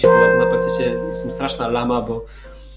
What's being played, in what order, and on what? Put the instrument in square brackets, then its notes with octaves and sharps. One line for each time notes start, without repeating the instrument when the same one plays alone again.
[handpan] F3 A#4 C5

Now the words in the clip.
się podoba, bo na PC jestem straszna lama, bo